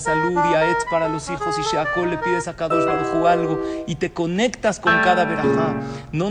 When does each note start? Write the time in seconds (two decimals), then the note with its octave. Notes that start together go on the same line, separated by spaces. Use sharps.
0.05 A#4
0.35 D4
0.61 A#4
0.87 B5
1.03 A4
1.27 C#4
1.40 G#4
1.65 A4
1.84 D5
2.02 D#4
2.21 A#4
2.70 E4 G4 B4 D#5 E6
2.87 F#5 C6 G#6
4.87 G3 A3 E6 G6
5.43 A#2 C#3 G#3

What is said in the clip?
salud y a Etz para los hijos y Sheakol le pides a Kadosh Baruj algo y te conectas con cada verajá. No